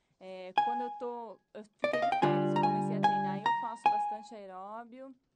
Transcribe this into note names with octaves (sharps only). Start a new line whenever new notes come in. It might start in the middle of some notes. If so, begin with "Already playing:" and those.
G#5
D5
D#5
F5
G5
D3 G3 D4 F4 G#5
A#5
G#5
G#5
A#5
G#5